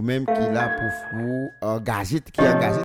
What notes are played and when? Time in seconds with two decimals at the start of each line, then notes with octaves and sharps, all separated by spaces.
0.28 A3 F5
0.60 G#6
2.38 C3 F3 G4 C#5 D#5